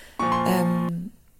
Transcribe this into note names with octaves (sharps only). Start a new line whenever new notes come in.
A#2 F3 C#6
C6